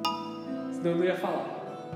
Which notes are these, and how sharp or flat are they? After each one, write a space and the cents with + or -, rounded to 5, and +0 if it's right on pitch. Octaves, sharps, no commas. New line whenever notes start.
G#5 +40 B5 -25 D#6 -5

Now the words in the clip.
Senão eu não ia falar.